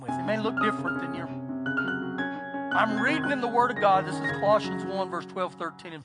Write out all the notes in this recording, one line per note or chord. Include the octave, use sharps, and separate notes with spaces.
C3 G#5
C3
C3
F6
C#4 D#6
C#3
F6
C#4
C3
C3
C3
C#3 F#6
F6
F#3 F#6
F#3
C#4 G#6
C#4
C#4
C3 F#6
C4
G#6
D#3
G#6
G#3 F#6
C#4
C#3
D#3 A#6
D#3
C#4
A#6
C#3 G#6
C#3
F#3
F#3